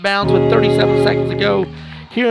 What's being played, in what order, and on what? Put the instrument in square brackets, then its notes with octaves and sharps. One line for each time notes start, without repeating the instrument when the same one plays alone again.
[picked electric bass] D#2 [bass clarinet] B2 [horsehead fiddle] C#4 G#4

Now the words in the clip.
bounds with 37 seconds to go here